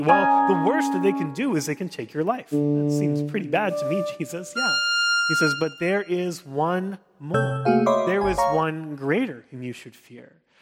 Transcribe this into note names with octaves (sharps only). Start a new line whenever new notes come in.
C#4 A#4 D#5 G#5
D3
D5
F6
C3 A4 C#5 E6 G6
A3 A#3 F#4 G#4 F5
C#5 D#5 E5 B5 C6 D6
G1 G#5
C#5 F5 A#5 C#6